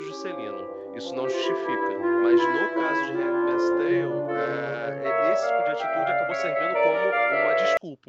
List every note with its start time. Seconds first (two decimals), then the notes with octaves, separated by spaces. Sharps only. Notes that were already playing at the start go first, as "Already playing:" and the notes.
Already playing: E4 G4
0.10 C#4
0.29 F3
0.49 G2
0.68 G2
0.86 C#4
1.05 F3
1.24 E3 G4
1.34 F4
1.42 A3 E4 G4
1.63 G2 E4
1.81 G2
1.99 G2 F4
2.19 G2
2.32 F4
2.38 E3 E4
2.56 E3
2.76 C#3 E4
2.95 C#3
3.14 G3 F4
3.32 D4
3.52 F2
3.71 C#3
3.90 C#3
4.09 D4
4.27 C#3 F4 A4
4.47 C#3
4.66 C#3
4.79 A4 C#5
4.84 C#3
5.03 A#3 C#5 E5
5.22 G3
5.42 A#3 D5 F5
5.60 A#3
5.79 C#2 E5 G5
5.98 C#3
6.04 D5 F5
6.18 C#3
6.30 C#5 E5
6.36 G3
6.55 C#2 C#5 E5
6.74 C#2 A#4 D5
6.93 G3 A#4 D5
7.12 C#2 D5 F5
7.31 G2 C#5 E5
7.51 D3